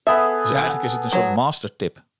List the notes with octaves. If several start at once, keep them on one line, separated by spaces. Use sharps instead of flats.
B3 G#4 A4 E5
F#3 C#5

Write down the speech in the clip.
Dus Ja. eigenlijk is het een soort mastertip.